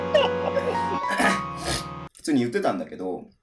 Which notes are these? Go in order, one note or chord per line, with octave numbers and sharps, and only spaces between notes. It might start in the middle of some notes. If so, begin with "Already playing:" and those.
Already playing: F#2 F3 A#3 C#4 G#4 B4 C#5
B4
A#5
C#6
B5
D#6
D#2 C#3 F3 C#6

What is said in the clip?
普通に言ってたんだけど